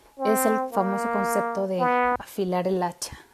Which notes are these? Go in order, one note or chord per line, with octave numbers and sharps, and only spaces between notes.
C4
A#3
B3